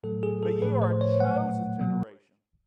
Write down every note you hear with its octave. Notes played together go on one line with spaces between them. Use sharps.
A2 F#3 A3 A4
G#4
A4
A2 F3 A3 B4
C5
C#5
A#2 F#3 A3 F#5
B2 F#3 A#3